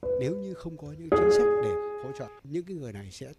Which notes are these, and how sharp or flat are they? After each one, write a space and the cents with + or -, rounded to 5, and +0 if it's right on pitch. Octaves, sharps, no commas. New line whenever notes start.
B4 +20
G#4 +0